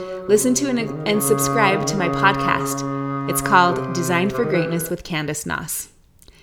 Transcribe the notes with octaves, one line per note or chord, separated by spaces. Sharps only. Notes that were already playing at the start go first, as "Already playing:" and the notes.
Already playing: F#3
C3
D#3
C#3
D#3
E3
C#3
D#3
C#3
D#3
C#3
C#3
C3
C3
D#3
E3